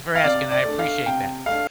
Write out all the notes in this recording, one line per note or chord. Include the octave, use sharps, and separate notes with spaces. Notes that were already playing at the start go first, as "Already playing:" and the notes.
F5
C3 D5
D5
A3 D4
F5
C3 G5
A3 F5
D4